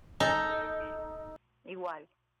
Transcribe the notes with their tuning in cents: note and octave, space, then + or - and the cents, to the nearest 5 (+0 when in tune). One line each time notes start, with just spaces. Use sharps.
D#4 +5 A4 +0